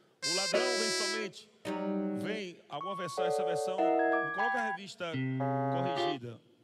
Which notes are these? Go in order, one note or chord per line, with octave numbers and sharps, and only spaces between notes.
C5
E4 F#4 C#5 D#5
F#3 G3 D#4
C#6
A4 C#5 D5 F#5
E4 A#4 D#5 E5 F#5
G#6
D6 G#6
G5 B5 G#6
C3
C#3
F4 G4